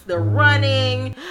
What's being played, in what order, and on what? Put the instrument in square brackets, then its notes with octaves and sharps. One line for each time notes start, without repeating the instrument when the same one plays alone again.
[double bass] G#2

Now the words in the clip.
They're running.